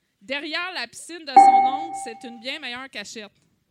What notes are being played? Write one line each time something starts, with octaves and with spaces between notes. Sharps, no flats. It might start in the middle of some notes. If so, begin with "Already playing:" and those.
G5